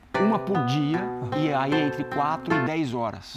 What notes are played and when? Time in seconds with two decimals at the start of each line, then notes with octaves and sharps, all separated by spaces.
0.14 C3 B4 D5
0.55 B3
0.94 B2
1.32 C4
1.72 B2 A4 C5
2.12 C4
2.50 A3 F4 A4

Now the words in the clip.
uma por dia uhum. e aí entre 4 e 10 horas.